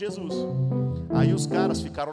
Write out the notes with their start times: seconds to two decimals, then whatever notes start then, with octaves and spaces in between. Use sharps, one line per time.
0.09 F#3
0.30 B3 F#4 C5
0.50 C3
0.70 G3 B3
0.90 E2
1.10 C3 E3 A3 E4
1.31 D3
1.51 A3 C4 E4 G4
1.72 E2